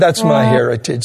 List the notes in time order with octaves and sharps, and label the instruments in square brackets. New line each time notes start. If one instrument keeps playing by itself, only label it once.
[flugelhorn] A3